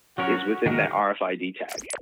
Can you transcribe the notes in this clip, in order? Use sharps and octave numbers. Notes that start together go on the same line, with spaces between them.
F#3 C#4 F#4 A#4 C#5
D#3 G#3 F#4 A#4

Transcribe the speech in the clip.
is within that RFID tag.